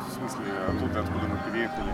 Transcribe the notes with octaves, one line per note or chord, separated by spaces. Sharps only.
F2 G#2 B2